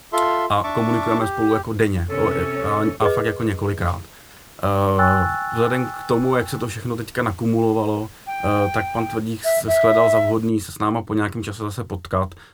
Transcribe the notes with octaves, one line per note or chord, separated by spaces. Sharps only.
F4 A4 E5 C6
D4 E5 A5 C#6 D6
G4
C3 C#4 A4 C#5
G#4 B4 D#5
G5 G#5 C#6 E6 F#6 A6
G5
E5
E5